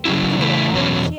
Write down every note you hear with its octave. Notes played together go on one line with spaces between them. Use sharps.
C#3 F#3 C#4 E4
C#3 E3 A3 E4
E2 B2 F#3 C#4